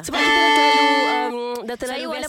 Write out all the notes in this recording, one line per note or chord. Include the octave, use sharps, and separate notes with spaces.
D4 A4